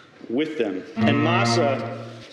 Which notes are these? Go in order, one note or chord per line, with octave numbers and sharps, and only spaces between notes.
A#2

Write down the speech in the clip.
with them. And Massah